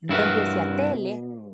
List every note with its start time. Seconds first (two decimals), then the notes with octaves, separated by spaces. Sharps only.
0.09 G2 E4 F#4 A#4 B4